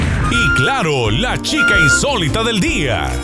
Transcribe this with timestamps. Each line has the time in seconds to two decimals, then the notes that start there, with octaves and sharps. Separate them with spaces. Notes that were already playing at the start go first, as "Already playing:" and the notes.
0.23 D#6
0.33 F6
1.57 F6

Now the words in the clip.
Y claro, la chica insólita del día.